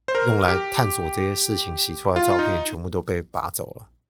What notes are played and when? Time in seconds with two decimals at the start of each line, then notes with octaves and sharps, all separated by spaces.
0.08 C5
0.15 A#4
0.48 G4
2.16 F4
2.39 D#4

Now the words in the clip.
用来探索这些事情洗出来的照片全部都被拔走了。